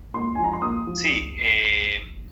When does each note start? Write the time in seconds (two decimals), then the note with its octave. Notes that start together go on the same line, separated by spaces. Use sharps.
0.14 A#2 C6
0.35 F3 G#5
0.44 A#5
0.53 C6
0.62 A#2 D#6
0.87 F3